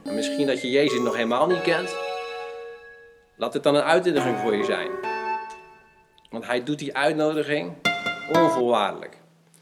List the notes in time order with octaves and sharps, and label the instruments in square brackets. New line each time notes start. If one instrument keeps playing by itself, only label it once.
[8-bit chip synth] C#4 D5
C7
G4 A4 C#6
[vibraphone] A#4 [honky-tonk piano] C#5 [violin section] F#5 G#5 E6 [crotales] G#6
[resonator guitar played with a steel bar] C3 G#3 C#4 [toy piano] F4 C6 [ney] F#5
[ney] F#4 [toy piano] G4 D5
[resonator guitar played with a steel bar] A3 [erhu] A5
[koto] F5
F5
E4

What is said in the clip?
En misschien dat je Jezus nog helemaal niet kent. Laat het dan een uitnodiging voor je zijn. Want hij doet die uitnodiging onvoorwaardelijk.